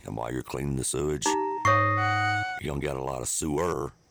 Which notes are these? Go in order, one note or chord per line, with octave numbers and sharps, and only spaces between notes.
D#4 G4 A#5
G#2 C#5 C#6 D#6 A#6 C7
F#5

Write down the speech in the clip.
And while you're cleaning the sewage, you don't get a lot of sewer